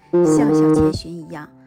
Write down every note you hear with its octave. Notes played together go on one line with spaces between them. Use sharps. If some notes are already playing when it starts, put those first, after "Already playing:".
F3
D#3
D3
D#3
D#3